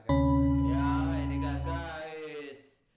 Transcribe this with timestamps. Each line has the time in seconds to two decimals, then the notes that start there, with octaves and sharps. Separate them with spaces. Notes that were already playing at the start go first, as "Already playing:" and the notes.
0.09 D2 C3 C#4 B5